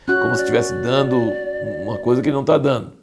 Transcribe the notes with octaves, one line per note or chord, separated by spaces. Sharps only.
C#4 F#4 F#6
D5